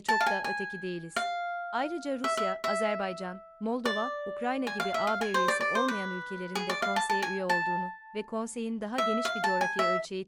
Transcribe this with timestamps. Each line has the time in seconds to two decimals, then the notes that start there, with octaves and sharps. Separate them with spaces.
0.08 A5
0.21 F5
0.26 G#5
0.44 G#5
1.16 F5
2.24 E5
2.37 E5
2.64 E5
3.85 D5
4.67 G#5
4.80 F5
4.94 E5
5.07 F5
5.21 G#5
5.34 C5
5.48 D5
5.61 D5
5.75 C5
5.88 B4
6.55 G#4
6.70 D5
6.82 F5
6.96 A5
7.10 A5
7.22 G#5
7.49 A5
8.98 E5
9.25 F5
9.44 A5
9.61 G#5
9.79 E5